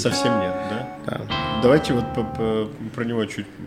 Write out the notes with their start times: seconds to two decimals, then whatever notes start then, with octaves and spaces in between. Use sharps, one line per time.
0.11 C#4 C#5 F#5
1.30 E1 D2 A#3 C4 E4 C5